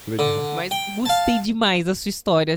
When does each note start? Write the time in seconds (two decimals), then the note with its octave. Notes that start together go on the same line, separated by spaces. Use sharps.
0.19 D3
0.71 G5
1.06 F5 A5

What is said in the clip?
Legal. Mas gostei demais da sua história.